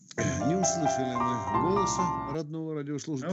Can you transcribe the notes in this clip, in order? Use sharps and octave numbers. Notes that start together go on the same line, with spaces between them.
F2 D3 F3 C5 E5
D5 F5
E5 G5
F5
E5 G5
C6
A#5 D6
A#5
C2 A#2 G3 A5 C6
A#5 D6
A5 C6